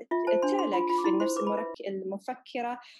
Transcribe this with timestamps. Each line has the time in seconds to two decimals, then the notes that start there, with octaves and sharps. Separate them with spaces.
0.11 F4 E5
0.27 C5 A5
0.42 D4 C6
0.58 G#4 C6
0.73 F4 B5
0.89 F4 B5
0.98 D6
1.04 E4 C6
1.20 C5 C6
1.36 B4 D6
1.47 B5
1.52 B4 E5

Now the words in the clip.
تعلق في النفس المفكرة